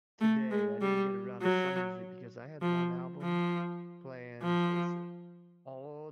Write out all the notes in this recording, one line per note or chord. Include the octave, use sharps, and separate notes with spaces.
A3
G#3
G3
F#3
F3
F3
F3